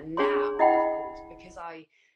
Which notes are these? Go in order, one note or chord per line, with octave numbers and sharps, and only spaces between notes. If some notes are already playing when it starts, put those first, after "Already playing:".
D4 G#4 C#5 C6
E4 D#5 F#5 G5 B5